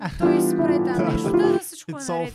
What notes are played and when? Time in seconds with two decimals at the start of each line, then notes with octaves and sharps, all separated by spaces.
0.22 E3 G3 B3 D4 F4 G4
0.59 E4
0.68 F4
0.97 D3 F3 A3 E4
1.24 G4
1.34 F4
1.42 G4